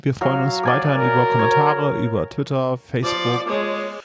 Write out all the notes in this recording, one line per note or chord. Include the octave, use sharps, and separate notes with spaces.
F#3 F5
D5 G#5 D6
A#4
C#5
F3 D5
G#3 C#5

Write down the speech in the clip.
Wir freuen uns weiterhin über Kommentare, über Twitter, Facebook,